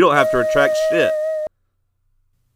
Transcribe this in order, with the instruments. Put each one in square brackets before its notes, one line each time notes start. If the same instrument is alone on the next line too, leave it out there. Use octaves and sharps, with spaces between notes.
[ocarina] D#5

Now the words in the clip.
don't have to retract shit.